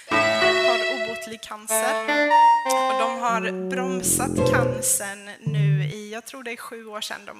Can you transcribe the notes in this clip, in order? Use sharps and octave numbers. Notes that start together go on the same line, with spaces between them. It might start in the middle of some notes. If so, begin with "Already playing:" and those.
A2 E5
F#4
A3
D4
A#5
C4
F#3
F1
B2 C5 C#5
D3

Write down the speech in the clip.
eh, har obotlig cancer. Och de har bromsat cancern nu i, jag tror det är sju år sedan de